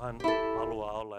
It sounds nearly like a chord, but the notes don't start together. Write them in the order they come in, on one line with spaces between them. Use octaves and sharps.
G4 E4 A4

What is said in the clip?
hän haluaa olla